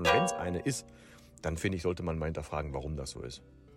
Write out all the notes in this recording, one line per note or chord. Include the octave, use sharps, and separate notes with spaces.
A#3 G4 B4 C#5